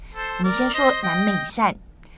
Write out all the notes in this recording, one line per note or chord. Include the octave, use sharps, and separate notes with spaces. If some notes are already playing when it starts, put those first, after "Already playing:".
A4 C5
A#4 D5
C5 D#5
D#5 G5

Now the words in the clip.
我们先说南美善。